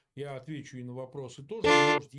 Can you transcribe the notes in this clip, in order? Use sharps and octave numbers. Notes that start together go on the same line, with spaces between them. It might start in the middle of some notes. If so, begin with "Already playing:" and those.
D4 F4 A4